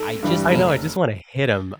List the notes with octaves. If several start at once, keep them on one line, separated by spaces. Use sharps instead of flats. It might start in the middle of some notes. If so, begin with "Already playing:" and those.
Already playing: A4
G2 E3 G3
F1